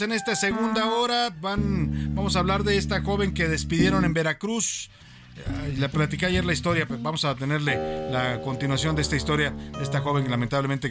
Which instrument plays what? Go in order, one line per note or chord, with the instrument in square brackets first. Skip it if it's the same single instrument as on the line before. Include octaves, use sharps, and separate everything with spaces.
[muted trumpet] G5
[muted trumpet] A3 [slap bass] A#3
[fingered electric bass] D2
C2 D#3 B3 D4
D#1 F2 A#2 C#4
B2
D2 D#3 G3
D#2 A2 D3 B3
A#2 C#3 F3
A#3
[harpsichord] D#2
[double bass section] D2
[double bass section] C#3 [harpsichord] D#5